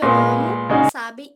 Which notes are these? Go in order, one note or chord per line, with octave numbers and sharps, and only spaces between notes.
A#2 G#3 B3
C#3 G#3 D#4 F#4